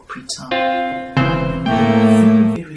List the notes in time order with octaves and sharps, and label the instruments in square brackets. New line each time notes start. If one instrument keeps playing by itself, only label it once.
[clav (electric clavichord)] C4 F4
[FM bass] E1 [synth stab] C#3 C4 [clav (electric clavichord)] E3 C5
[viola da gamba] A2 A#3 [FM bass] A3 [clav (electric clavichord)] G5